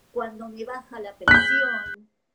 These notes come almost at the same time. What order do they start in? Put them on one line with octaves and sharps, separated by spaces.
F#6 B6 G6